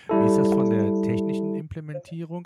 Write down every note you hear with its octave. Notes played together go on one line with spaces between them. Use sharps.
G3 E4 A4